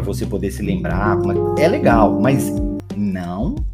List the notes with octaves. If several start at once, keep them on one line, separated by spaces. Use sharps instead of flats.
B2
D3 E3 F#3
F4
G#4
G3 G#3 D4